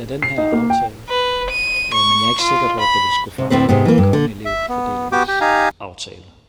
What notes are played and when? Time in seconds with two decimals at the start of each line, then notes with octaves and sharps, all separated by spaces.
0.22 C7
0.38 D#4
0.52 A#3
0.70 G5
1.09 B4
1.50 D#7
1.94 C#6
2.41 F4
2.80 B5
3.38 C3
3.50 D2 A2 C4 B4 C5
3.69 G#2 C3 B3
3.85 E3 A#3
3.98 G2
4.13 D3
4.45 E5
4.69 B3
5.12 B3 F#4 G4 G5 D6
5.28 G4 G5
5.41 D#4 G4 F5 G#5 A#5